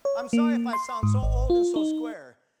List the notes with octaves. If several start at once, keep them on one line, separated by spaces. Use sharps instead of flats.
C#5
A#3
C6
G#2
G#1
F4
D#4